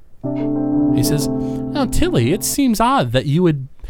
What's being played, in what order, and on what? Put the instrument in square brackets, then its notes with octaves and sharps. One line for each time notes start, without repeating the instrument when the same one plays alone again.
[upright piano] C3 [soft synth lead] D4
[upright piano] A3
C4
D2
C3
A3
C4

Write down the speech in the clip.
He says, "Now, Tilly, it seems odd that you would